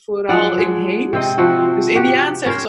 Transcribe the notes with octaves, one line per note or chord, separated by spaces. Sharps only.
F3 F#3 D5 F#5
G#3
C3 C4 D#5
F3 C4 F#4
F#4 G4
C#4 A#4 C5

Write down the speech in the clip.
vooral inheems. Dus Indiaans zeggen ze